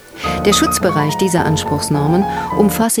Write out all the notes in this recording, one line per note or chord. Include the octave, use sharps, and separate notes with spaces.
D#2 D3 F3 D#6
D#6
D#6
G#2 F3 G#3
C#6
B5
A#5
F#1 F2 C#3 F3 A3 A5
A5
D#2 C#3 F3 G#5
G5
G#5
A5
D#2 D3 F3 B5